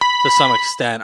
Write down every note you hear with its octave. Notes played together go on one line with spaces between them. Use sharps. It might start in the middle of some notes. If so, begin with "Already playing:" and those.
B5